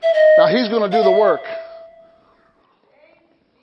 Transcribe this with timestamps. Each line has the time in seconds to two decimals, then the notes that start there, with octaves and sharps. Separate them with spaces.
0.03 E5
0.14 D#5
0.92 F5
1.02 E5